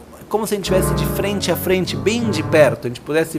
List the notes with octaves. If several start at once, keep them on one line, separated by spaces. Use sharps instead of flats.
B1 D3 F3 F#3 G#3
F#2 F#3
G#1
G#2 B2 D3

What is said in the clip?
como se a gente estivesse de frente a frente, bem de perto, a gente pudesse